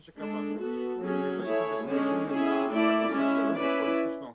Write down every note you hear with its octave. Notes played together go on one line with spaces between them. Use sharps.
G#3 D4 A4
B3 F#4 A4
F#3 C#4 G#4
A3 E4 G#4 C#5
D3 G#3 C#4 G#4
C#4 E4 G#4
A3 E4 A4 D5
G#3 C#4 E4
C#4 E4 B4 D5